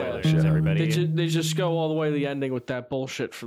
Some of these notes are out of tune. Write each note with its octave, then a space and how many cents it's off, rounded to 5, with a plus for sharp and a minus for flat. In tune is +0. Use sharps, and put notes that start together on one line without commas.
D#3 +20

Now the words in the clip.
spoilers. Spoilers, yeah. everybody. They, ju- they just go all the way to the ending with that bullshit for